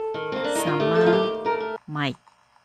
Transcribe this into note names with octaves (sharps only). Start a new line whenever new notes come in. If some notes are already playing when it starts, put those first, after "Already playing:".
Already playing: A4
D#3
A#3 C4
D4
D#3 D#4
F4
A3 G4
A4
D#2 F4
G4
D#2
A3 A#4
A#4